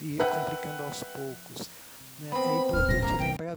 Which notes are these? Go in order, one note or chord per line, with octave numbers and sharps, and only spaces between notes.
B4 E5 F#5 G5 F#6
B3 C4 B5
D1 C#4 F6
A#1 A#6
A#3 D4 A#4 A#5
C2 G5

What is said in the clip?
e ir complicando aos poucos. Né? É importante lembrar